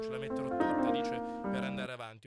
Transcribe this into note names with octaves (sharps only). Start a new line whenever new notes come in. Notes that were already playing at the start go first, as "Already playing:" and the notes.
Already playing: A3
C4
F4
D#4
D4
C4
A#3
G3